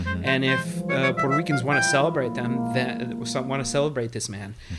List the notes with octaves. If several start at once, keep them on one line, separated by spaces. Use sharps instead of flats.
G#3 C5
F3 C5
F3 C5
E3
F3
G3
F4 C#5
C#5
E5
E5
F5
E4 G5
F4
E4
E4
A#3
G#3
A#3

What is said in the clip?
And if uh, Puerto Ricans want to celebrate them, that want to celebrate this man,